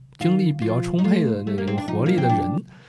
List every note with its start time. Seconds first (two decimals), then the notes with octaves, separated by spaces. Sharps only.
0.20 D#3 F4
0.62 F3 F4
0.98 D#4
1.04 A3 F4
1.46 G3 A3
1.58 A#3
1.67 C4
1.78 D4
1.88 F3 D#4
2.06 A#3
2.18 C4
2.29 D4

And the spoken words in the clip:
精力比较充沛的那个有活力的人